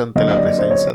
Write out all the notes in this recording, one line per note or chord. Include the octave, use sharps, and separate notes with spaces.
D3 F#3 A#3 D#5
D#5
D5
C5
C#5